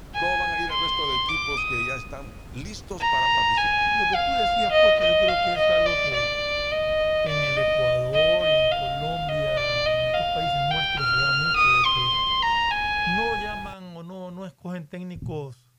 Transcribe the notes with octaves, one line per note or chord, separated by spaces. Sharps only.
G#5
C6
D6
D#6
A#5
G#5
F5
D#5
D#5
F5
D#5
D5
D5
D#5
D5
D#5
D#5
D#5
F5
D#5
D5
D#5
F5
G5
F6
D#6
C6
A#5
G#5